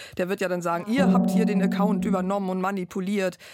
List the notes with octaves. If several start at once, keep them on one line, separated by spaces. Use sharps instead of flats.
F#3 G3 A#3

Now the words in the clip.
der wird ja dann sagen, ja. ihr habt hier den Account übernommen und manipuliert.